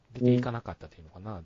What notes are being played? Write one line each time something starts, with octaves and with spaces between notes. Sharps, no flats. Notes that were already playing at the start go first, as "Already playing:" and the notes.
B2